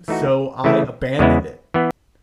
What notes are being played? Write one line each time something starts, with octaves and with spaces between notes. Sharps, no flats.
E3 A3 D#4 F#4
C#3 E3 A3 E4
E2 C#3 G#3 B3 E4
E3 B3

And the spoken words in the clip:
So I abandoned it.